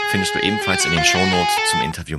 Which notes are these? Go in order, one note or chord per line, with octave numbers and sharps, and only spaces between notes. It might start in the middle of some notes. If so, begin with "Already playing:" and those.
Already playing: G#4
G4
F#4
F4
F#4
G#4
A4